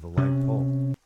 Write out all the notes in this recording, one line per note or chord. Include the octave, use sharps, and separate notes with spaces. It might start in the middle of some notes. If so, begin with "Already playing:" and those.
C3 C#4